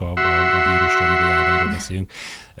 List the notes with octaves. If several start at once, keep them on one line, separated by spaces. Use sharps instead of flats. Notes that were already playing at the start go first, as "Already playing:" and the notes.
F#4 E5 F#5 C6 E6